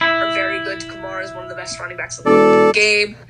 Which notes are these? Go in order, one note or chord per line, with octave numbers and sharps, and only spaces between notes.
E4
E1 A4 D5